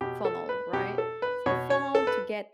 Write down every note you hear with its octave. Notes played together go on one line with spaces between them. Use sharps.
B2 G4
A4
B4
B2 G4
A4
B4
B2 C#5
C#5
A4
B4